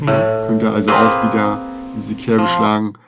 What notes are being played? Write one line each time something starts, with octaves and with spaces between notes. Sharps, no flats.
A2
A#3 C4 G#4 B4
F3